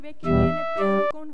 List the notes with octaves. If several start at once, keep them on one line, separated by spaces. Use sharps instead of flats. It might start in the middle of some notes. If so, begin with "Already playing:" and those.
E2 B2 G3 E5
G3 D5